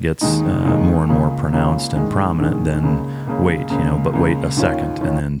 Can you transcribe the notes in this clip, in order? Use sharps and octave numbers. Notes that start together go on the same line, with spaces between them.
D#2 D#3 G#3 D#4
D#2 D#3 G#3 D#4
C#2 C#3 A#3 C#4 F4
C#2 C#3 A#3 C#4 F4
A#1 G#2 D#3 G#3
A#1 G#2 D#3 G#3
C#2 C#3 A#3
C#2 C#3 A#3
C#2 C#3 A#3
C#2 C#3 A#3
D#2 D#3 C#4 F4
D#3 C#4 F4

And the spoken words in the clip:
gets uh, more and more pronounced and prominent, then wait, you know, but wait a second and then